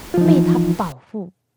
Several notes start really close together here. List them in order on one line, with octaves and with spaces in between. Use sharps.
F4 F3 D#4 E3